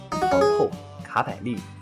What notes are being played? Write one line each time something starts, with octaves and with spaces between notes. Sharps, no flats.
D#4
F#4
C#4
G#4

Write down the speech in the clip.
皇后、卡百利、